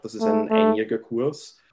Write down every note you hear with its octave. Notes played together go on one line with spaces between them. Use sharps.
A3
A3